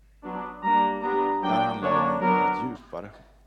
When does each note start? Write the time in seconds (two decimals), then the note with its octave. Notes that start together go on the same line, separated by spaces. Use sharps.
0.23 F#3 B3 D4
0.63 G3 A#3 D4 A#5
1.03 G3 B3 D4 A#5
1.42 F#3 A#3 D4 G5
1.81 D3 A#3 D4 C#5
2.21 F#3 B3 D4 A#4